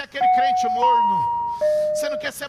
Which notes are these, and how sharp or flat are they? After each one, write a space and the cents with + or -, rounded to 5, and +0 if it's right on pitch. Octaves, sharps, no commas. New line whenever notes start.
F#5 -5
A#5 +25
D#5 -40